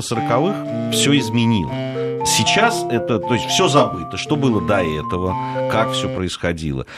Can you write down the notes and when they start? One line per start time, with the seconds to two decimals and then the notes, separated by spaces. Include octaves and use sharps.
0.15 D3 G5
0.40 E5
0.66 A#2 E5
0.92 A4
1.18 A#5
1.43 A#5
1.69 C3 E5
1.95 A#4
2.20 E3 A5
2.46 F5
2.72 F4
2.98 C5
3.23 C3 A5
3.49 F5
3.75 D6
4.00 F5
4.26 A#2 A4
4.52 C6
4.77 C6
5.03 C6
5.29 C3 A5
5.55 C5
5.81 D6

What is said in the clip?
40-х все изменило. Сейчас это, то есть все забыто, что было до этого, как все происходило.